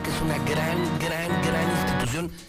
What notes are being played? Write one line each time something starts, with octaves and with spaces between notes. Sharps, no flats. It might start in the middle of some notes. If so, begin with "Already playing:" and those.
Already playing: F#2 D#3 A#3
D6
D6
B5
B5
A#5
F#2 D3 F#3 B3 A#5
G#5